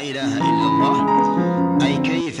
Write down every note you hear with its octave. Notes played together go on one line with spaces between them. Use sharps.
C#3
E3 A#5
C#3 B5
G#3 B5
G#3
A#5
B3
F3
F#2
D3
C4